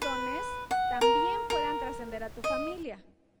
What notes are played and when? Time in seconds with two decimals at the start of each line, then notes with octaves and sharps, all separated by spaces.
0.02 B4
0.71 F#5
1.01 A#4
1.50 A#4
2.44 D#5